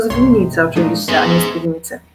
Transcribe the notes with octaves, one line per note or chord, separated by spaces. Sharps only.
C2 G#2 C3 C#5 C6
A#2 F3 G#3 A3 D4 D#4
B3 C#4 E4 G#4 C5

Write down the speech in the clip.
z winnicy oczywiście, a nie z piwnicy.